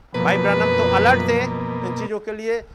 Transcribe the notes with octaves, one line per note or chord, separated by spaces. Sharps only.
F#2 B2 F3 A#3 B4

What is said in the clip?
भाई ब्रहणम तो अलर्ट थे इन चीज़ों के लिए,